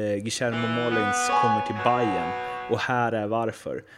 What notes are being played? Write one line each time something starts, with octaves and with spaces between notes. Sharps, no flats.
E3
B3
C#5 G#5
B2 F#3